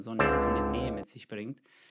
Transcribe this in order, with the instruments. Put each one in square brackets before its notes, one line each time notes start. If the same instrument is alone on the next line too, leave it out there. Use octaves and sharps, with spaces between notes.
[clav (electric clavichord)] C#2 D3 C4 A5